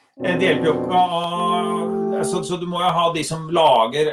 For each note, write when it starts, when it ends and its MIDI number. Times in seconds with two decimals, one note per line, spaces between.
0.19 1.08 41
0.19 1.08 47
0.19 1.08 60
0.19 1.08 62
1.35 2.53 57
1.35 2.53 67